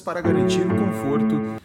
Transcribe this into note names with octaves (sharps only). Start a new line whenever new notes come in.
A2 F#3
A2
A3